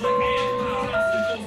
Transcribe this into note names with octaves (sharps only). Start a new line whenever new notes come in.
B4 C#5 C6
E5 F6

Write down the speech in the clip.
like amp. Obstacles